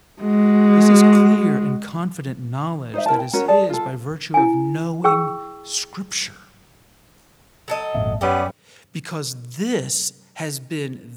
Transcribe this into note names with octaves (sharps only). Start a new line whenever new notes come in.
G#3 F#4
D#4 C5 D#5 E5
E4 A#4 A5
G5
C#4 F#4 A#4
G#4 A4 D5 A5
F4 A4
E4 G#5
G#4 G5 C#6 E6
F#3 A4 D#5
G#1 F2 A#2 E5
F#2 G3 B3 C#4 G4 D5